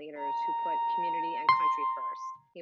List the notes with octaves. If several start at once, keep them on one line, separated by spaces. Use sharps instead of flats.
A#5
C6